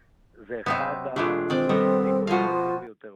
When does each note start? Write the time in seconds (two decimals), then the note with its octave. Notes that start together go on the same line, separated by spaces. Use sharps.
0.66 F#2 C3 B3 C4 D#4 E5
1.16 B2 E3 G#3 A3 D4 F4 G4
1.50 D#3 C4 D5
1.69 D#3 G3 B3 A4 A#4
2.27 F2 B2 F3 F4 F#4 F5